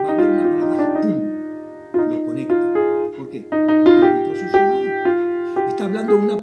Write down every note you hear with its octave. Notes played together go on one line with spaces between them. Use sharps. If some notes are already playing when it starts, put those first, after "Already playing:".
Already playing: G4
D#4
F4
F4
D#4
D4
D#4
F4
D#4
F4
G#4
D#4
D#4
F4
G4
G4
F4
G4
G#4